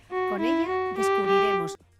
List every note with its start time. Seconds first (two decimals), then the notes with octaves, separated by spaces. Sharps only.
0.12 F#4
0.40 E4
0.69 F#4
0.98 G4
1.26 G4